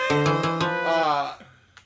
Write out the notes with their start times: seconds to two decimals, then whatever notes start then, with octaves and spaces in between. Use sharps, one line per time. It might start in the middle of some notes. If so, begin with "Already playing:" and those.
Already playing: C5
0.10 D3
0.26 E3
0.43 E3
0.60 F3 B4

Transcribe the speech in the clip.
uh,